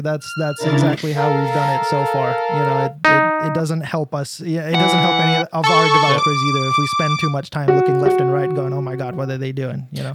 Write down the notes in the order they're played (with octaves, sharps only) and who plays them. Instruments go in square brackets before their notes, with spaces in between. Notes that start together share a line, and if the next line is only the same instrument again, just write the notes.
[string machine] F6
C#3 D4 E4 A#4 A6
[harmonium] A4 A#4 F5
[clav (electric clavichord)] D#4
[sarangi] E3 [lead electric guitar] F#5
[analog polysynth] A4 C#6
D6
[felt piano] F#4
F#4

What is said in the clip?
That's that's exactly how we've done it so far. You know, it it, it doesn't help us. Yeah, it doesn't help any of our developers either if we spend too much time looking left and right, going, "Oh my God, what are they doing?" You know.